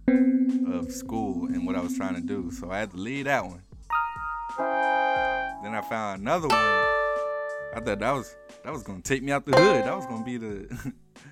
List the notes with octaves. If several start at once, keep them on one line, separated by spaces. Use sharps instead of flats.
B3 C4
A#5 D#6 F6
C#4 E4 C5 G5
A4 D5
C4 C5